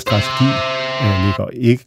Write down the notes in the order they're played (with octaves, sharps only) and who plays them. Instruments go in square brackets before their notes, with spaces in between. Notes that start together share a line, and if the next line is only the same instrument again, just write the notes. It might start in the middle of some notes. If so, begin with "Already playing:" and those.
[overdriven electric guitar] C5 E5